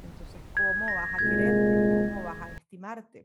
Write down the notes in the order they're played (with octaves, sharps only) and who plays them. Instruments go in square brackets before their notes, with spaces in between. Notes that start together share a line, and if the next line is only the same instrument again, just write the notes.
[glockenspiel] G#6
A#6
[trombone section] C2 A#2 G#3 [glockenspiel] G#6